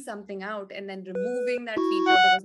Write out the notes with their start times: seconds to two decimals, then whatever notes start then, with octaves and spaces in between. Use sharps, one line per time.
1.15 B4
1.77 E4 F#4 C#6
2.07 F#5